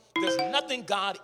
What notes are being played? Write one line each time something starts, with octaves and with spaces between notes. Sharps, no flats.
E4
C5
F#5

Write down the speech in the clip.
there's nothing God